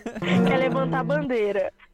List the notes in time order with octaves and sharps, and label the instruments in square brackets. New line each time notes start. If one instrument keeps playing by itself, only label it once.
[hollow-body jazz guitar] F3
F#3
A#3
E3